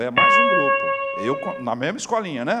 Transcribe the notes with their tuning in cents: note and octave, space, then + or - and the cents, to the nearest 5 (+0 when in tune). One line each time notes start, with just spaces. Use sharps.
C#5 -15